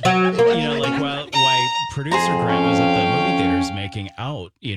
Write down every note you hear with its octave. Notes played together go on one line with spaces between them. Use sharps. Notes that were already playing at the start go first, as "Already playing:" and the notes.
F#3
A#3
C#4
A#5
F2 G#4 C5 A#5
C#4 F5 G5